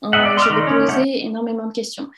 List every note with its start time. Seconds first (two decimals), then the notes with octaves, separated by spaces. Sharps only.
0.13 B3 D#4 D#5 E5 F#5
0.25 D5
0.37 C6 D#6 F6
0.50 D#3 D#4
0.67 C#4
0.88 A3 F#5 G6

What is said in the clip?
je vais poser énormément de questions.